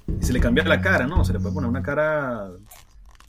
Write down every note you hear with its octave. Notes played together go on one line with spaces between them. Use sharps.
F#2
F#2
F#2
F#2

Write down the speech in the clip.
Y se le cambia la cara, ¿no? Se le puede poner una cara.